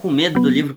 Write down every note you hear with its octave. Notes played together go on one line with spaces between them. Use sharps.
F#3 B3